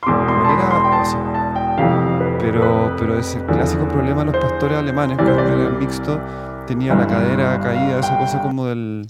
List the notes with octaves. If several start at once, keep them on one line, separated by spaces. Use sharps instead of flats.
C6
E1 E2 B2 D6
C6
A5
B5
C6
G5
A5
A5
G5
F1 F2 C3 E3 F5
B4
A4
B4
E2 D3 F3
C5
C2 C3 E3 D5
C5
D5
G1 G2 E3
F5
G5
G5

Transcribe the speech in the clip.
Igual era, o sea, pero, pero es el clásico problema de los pastores alemanes, que era mixto, tenía la Ya. cadera caída, esa cosa como del...